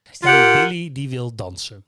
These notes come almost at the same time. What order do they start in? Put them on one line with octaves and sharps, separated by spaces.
F4 F#5 G4 A#4